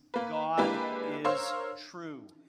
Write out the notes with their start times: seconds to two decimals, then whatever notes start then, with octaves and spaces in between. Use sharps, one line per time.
0.14 A#3 B4
0.57 G#3 A#3 D4 E4 G4 B4
1.24 A#4 C5 C#5 F5 C6 E6